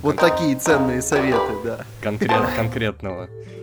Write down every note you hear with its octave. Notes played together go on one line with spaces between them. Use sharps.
C4 D#4
C#3 D#4
F#3 G3
G4 B4 B5
B3 C5 A5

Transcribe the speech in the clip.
Вот такие ценные советы, да. Конкретного.